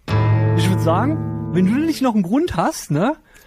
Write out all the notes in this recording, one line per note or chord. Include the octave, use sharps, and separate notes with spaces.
D#2 A2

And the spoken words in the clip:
Ich würde sagen, wenn du nicht noch einen Grund hast, ne?